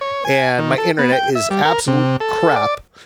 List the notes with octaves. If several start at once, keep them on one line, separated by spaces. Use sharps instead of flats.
C#5
G#5
D#3
A4
B3
G5
E5
G3
A#4
C3
A4
D5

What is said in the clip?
and my internet is absolute crap